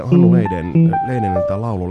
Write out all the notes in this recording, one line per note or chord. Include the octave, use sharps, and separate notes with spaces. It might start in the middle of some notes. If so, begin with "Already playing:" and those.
F3
A5
E3
G5
D5